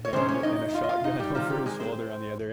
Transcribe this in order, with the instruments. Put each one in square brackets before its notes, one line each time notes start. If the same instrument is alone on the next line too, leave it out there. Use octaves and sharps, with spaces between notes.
[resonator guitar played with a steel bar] C#5
C3 F3 G#3 C4 C#4 C5
C#4 C#5
D#4 D#5
F4 F5
D#5
F4 F5
D#4 D#5
G3 G4
C3 D#3 G3 F4
G3 G4
G#3 G#4
C4 C5